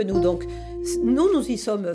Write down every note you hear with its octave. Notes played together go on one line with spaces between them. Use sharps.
A1 F4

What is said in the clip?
nous. Donc, nous, nous y sommes